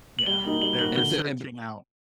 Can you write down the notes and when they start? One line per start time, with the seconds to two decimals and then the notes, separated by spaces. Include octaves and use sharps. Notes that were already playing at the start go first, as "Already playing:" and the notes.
0.19 F#7
0.26 G3 G7
0.44 A#3 D#4 F#4
0.62 G3 F#7
0.79 A#3 D#4 F#4 F#7
0.96 D3 G7